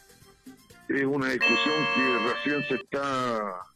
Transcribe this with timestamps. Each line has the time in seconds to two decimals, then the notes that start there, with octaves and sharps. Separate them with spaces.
1.41 A#3 C#5 C6 A#6 E7 G7
2.30 D5